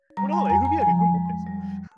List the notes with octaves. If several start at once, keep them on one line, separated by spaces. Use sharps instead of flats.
G3 A#5
G#5
G#5
F2 A#5
G#5
F3 G#5
G#3
G3